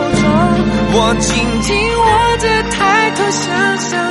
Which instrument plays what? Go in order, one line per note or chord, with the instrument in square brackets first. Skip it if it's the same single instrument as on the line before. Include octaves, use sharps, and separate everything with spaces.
[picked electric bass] A1 D3 G#3 A3